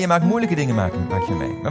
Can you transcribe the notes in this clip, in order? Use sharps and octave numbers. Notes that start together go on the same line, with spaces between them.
A#3
G#4
A4
F#3
B3
A#4
E4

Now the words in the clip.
je maakt moeilijke dingen maak, maak je mee. Maar